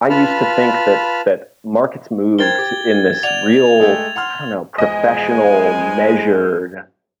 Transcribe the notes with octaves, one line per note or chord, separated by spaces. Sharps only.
F4 B4 A5 B5 F6
A#4 C5 G5 G#6 A6 G7
G4
D5 F#5 F7
G#3 A3 G5
F#5 C6 F6
E2 F3 G#3 D#5 G#5